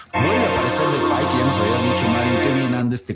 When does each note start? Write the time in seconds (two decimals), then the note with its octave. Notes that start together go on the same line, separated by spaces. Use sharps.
0.13 F#2 D#4 F4 C5 A5 C#6